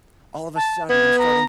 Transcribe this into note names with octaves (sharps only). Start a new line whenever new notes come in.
A5
B3 G#6
A#5